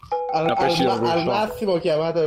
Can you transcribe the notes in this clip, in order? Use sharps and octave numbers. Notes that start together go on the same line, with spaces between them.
B4 G#5
G5
E5 G5
G5
G#5
B4 G5
E5 G5
B4